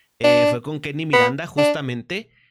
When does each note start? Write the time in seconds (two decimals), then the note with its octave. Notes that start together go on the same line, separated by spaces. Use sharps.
0.24 D4
1.13 B3
1.58 D4